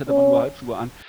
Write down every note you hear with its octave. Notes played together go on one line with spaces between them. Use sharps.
C#4